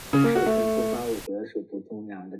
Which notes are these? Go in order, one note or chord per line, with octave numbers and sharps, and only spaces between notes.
C#3
A#3
F#4
A3